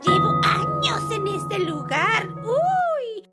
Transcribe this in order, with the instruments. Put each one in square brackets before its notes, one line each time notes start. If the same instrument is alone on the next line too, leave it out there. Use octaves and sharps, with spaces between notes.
[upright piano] G1 E2 B6 [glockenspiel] D#6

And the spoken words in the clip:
Llevo años en este lugar. ¡Uy!